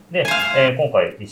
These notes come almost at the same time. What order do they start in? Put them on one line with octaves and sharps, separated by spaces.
G#5 C5 F5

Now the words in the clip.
で、えー今回、